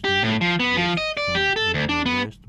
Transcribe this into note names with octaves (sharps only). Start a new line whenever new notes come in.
G4
A2
F3
B3
F3
D#5
D5
G4
A4
D2
D4
B3